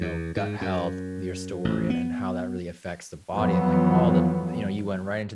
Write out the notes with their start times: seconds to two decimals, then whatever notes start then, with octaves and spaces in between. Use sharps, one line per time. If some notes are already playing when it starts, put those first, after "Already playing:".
0.01 E2
0.37 G#2
0.61 F#2
1.65 A1
1.90 B3
3.34 F2 E3 F#3 B3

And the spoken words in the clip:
know gut health your story and, and how that really affects the body and like all the you know you went right into